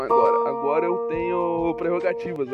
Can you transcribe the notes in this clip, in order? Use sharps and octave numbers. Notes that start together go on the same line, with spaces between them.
A#3 D6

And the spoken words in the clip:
agora. Agora eu tenho prerrogativas,